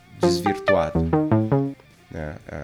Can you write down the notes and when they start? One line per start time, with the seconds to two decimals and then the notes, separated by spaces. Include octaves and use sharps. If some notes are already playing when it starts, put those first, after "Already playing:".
0.23 F3
0.46 G4
0.68 D5
0.95 E2
1.13 D#3
1.31 A2
1.52 C#3